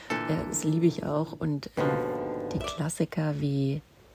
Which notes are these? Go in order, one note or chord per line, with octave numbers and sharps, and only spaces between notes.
A#2 D3 E3 A4
D#2 G#2 B2 D3 F3 B4
D5 E5